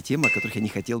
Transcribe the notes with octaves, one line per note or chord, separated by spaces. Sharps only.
C7 E7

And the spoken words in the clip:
темы, о которых я не хотел